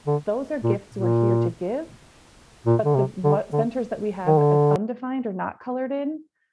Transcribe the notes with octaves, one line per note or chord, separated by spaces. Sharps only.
D3
A#2
A#2
A#2
D3
C3
D3
D3
D#3
D3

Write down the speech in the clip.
those are gifts we're here to give. But the what centers that we have as undefined or not colored in,